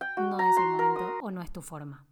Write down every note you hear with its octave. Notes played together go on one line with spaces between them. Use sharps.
G5
F#4
A#5
C6
A#4
D#6